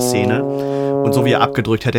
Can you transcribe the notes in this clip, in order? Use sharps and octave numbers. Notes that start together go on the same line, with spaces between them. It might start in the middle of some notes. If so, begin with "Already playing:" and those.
Already playing: B2
C#3